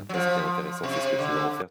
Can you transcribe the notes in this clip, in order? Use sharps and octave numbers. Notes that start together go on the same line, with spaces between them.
F#3
F3
C3
D3